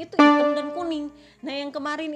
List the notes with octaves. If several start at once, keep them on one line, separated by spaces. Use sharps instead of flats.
D4 D5